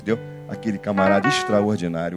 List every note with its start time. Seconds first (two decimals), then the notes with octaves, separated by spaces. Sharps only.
0.97 C#4
1.06 D#4
1.15 G4
1.24 F#4